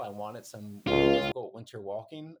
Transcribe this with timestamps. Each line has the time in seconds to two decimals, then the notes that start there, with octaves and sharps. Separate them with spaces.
0.87 C#2 F4